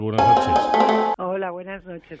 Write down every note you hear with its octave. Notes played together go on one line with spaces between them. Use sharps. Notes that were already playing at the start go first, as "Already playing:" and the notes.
C#4 G#5
C4
D#4
A3
C4
A3